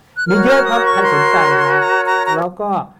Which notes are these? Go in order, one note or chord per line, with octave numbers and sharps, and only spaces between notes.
F#6
F#4 A#4 C#5 F6
F6
D#6
C#6
C6
A#5
A#5
A#5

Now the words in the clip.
มีเยอะครับใครสนใจนะแล้วก็